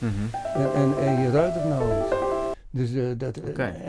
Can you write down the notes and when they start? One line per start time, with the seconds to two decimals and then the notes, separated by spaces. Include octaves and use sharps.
0.34 G5
0.45 E5
0.55 G4
0.65 C5
0.76 G4
0.97 E4
1.07 G5
1.17 G5
1.38 E5
1.59 D5
1.80 A4
1.91 E4
2.01 G4
2.12 C5
2.22 G4
2.31 E4